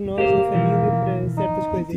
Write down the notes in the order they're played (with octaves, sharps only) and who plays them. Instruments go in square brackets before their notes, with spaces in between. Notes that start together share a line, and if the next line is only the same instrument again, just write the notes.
[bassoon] A#3 [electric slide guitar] G4 C5
[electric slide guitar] B2 E3 F3
[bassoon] D#4